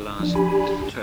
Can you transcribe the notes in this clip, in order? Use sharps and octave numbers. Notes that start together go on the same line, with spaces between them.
F3 D4
G4 G#5 B5
D4